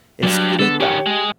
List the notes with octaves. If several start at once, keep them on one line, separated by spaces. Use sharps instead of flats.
E2 G2 F#3
D3 B3 A4
D#3 C#4 G4
G#3 G#4